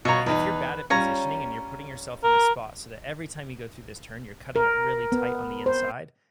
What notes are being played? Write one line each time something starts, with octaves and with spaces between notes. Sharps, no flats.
B2 C#5 F5 A#5 C#6
E2 D#4 B4
G3 C#4 F4 C#5 A#5
A#4
A#4
B3
C5